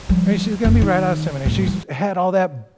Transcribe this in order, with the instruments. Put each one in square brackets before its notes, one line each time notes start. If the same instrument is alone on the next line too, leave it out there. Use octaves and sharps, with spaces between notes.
[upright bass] F3 G3
F#1
D#3
C2 A2
G3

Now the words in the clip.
I mean, she's going to be right out of seminary. She's had all that